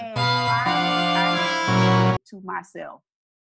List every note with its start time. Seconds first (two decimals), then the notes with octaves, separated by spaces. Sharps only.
0.16 B2 F5 B5
0.66 F3 D4 C5 F5 F#5
1.34 E4
1.68 A#2 F#3 C#4